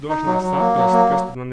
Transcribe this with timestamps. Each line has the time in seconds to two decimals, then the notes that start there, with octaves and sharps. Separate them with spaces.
0.09 D#4
0.26 F#3
0.43 F#3
0.60 A#3
0.77 F#3
0.93 A#3
1.10 F#3